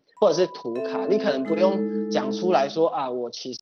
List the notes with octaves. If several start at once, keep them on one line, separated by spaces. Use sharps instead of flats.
B5
C4 A4 E5
G#3 D#4 E4 A4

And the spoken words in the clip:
或者是图卡，你可能不用讲出来说啊，我其实